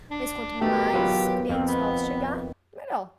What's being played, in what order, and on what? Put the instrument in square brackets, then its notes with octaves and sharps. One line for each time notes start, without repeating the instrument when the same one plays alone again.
[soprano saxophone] D4
[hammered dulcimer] B2 D#3 [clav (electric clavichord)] A3 [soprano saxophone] G4
[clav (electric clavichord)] F#3 F4 B4
F2 C4
[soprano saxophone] B3